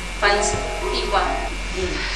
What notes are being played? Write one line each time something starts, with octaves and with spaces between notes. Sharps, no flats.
F#4 G#4 C#5 D#5
E5 F5 G#5 D6 E6
A#4
F4 F#4 G#4 A4 C#6
F4
C#4 D#4 E5 F5 G5 A5